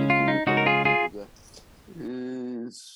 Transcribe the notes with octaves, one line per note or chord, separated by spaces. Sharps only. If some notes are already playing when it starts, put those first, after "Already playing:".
Already playing: C#3 G#3 C#4
F4
D#4
C#3 G#3 C#4 D#4 F#4
A#4
F4 G#4
F4 G#4